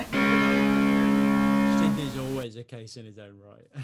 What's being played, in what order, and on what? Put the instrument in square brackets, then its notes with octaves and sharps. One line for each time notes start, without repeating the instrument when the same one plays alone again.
[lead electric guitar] G#3 C#4